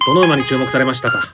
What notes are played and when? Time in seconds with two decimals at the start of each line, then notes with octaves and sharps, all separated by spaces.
0.01 C6
0.23 G#5
0.40 G#4
1.07 F6